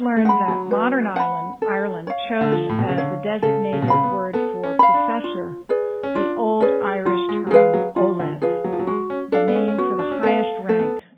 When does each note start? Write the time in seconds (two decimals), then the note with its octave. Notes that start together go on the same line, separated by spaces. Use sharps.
0.17 A3
0.25 G#3 F#5 B5
0.48 F#3
0.71 B4
1.16 F#5 B5
1.62 A4
2.07 C#5 F5
2.41 D3
2.52 F3 A4
2.69 A2
2.79 B2
2.88 C#3
2.97 D3 C#5 F5
3.42 C#3 A4
3.73 C#3
3.82 B2
3.88 C#3 F5 B5
4.03 B3
4.33 B3 A4
4.63 C#4
4.79 F5 B5
4.94 D4
5.24 F4
5.69 G#4 B4 D5
6.03 C#4
6.15 D4 F4
6.60 C#4 G#4 B4 D5
7.05 F#3 F4
7.29 G#3
7.47 F#3
7.51 G#3 G#4
7.54 B4 F5
7.74 F#3
7.96 F3 F4
8.19 D3
8.42 F3 G#4 B4 F5
8.64 F#3
8.73 F3
8.79 F#3
8.87 G#3 F#4
9.10 C#4
9.32 D4 A4 F5
9.48 B3
9.55 C#4
9.68 C#4
9.78 B3 F#4
9.99 D4
10.11 C#4
10.23 B3 A4 F5
10.69 A3 A4
10.79 B3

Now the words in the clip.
learned that modern Ireland, Ireland chose as the designated word for professor the old Irish term Ollamh, the name for the highest rank